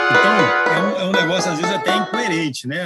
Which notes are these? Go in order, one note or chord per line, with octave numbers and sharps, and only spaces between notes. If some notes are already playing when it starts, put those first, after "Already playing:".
Already playing: F4 G#4 D5 F#5
B4
B4
B4
C#5
B4
G#4
A4
F#4
A4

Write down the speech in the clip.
Então, é um, é um negócio, às vezes, até incoerente, né?